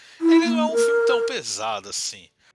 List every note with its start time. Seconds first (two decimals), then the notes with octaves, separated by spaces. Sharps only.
0.21 E4
0.45 A#3
0.72 A#4